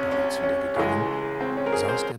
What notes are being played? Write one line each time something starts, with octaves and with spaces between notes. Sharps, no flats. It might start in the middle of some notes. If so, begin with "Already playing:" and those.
Already playing: C2 C3 C#4
C#4
C#4
C#2 C#3 E3 G#3
C4
C#4
A#4
G#4
C5